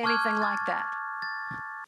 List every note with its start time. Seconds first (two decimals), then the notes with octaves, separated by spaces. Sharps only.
0.03 A5 C#6 D6 F6 F#6 G#6
0.42 A6
1.22 A6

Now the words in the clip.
anything like that?